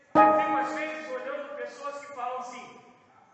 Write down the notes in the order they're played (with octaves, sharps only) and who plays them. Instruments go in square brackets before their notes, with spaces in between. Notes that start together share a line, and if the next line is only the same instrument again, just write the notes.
[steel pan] D#4 D#5 G#5